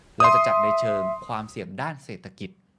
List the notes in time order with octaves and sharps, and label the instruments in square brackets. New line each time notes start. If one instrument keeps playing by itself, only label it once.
[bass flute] E5 [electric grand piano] C6 D#6